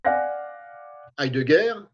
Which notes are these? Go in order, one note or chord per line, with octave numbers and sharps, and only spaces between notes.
D5 F5 F#5 G#5 F#6 A#6